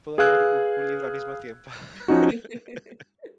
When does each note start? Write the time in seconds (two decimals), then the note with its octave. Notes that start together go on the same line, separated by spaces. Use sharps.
0.18 G#4 B4 F5 E6 F#6 G#6
2.08 F3 C#4 D#4 F#4